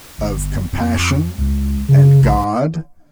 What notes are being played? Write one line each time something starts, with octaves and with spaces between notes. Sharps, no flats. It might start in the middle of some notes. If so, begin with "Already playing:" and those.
G1
F2
C#2
C#3
A#1